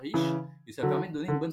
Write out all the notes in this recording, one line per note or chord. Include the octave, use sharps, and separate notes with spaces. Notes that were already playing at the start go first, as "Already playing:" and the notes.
C#3 E3
D3 F#3
D3